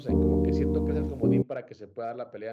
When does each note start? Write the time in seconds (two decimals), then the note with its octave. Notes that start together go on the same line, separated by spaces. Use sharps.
0.09 D#2 D3 F#3 A#3
1.23 B2 G3 A#3 C#4